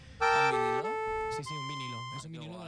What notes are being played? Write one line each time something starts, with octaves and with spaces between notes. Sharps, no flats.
A#4 G5 A5 D6 E6
G4 A4
A4
C6